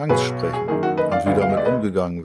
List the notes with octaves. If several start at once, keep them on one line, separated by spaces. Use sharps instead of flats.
B1 B2 F#3 G#4 B4
G#4
F#2 D#3 A#3 G#4
F#4
B4 D#5
D5 F5
D2 D3 G#3 B3 D5 F5
F5
D#5
D5
B4 D#5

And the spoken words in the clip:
Angst sprechen und wie damit umgegangen